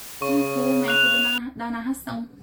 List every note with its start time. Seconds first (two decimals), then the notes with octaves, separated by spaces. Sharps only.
0.22 C#3 C#6
0.88 F#6 F7